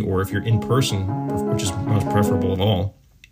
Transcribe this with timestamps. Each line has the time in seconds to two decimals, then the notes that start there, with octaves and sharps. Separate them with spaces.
0.11 C#4
0.31 C#3
0.51 G#3
0.69 E4
0.89 C#4
1.08 C#3
1.28 G#3
1.47 E4
1.66 C#4
1.87 C#3
2.06 G#3
2.25 B3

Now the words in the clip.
or if you're in person, which is most preferable of all,